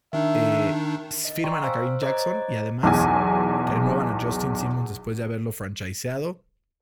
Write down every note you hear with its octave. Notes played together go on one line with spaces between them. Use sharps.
D#3 D4 D#4 E5
D#5
D5 G5 A#5 C6 C#6
C5 F5 G#5 E6
C5 C#5 D#5 A#5 D6 G#6
B1 E2 G#5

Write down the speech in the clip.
Eh, firman a Karim Jackson y además eh, renuevan a Justin Simmons después de haberlo franchiseado